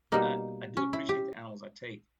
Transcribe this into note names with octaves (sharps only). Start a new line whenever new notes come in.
B2 G3 A#3 D#4
C#4
E4
G4